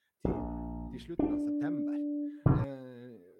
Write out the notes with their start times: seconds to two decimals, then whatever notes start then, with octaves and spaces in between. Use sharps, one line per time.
0.25 A#1
1.19 D4
2.45 A#2 D3